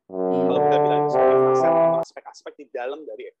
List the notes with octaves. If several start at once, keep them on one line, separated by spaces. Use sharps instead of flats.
F#2
D3
C3
E3